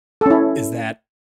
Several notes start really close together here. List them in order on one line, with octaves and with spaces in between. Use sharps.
A4 C#4 E4